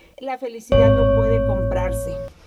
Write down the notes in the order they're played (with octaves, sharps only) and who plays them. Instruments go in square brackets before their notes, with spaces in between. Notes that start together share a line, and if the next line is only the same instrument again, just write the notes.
[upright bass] G#1 A2 [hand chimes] C#5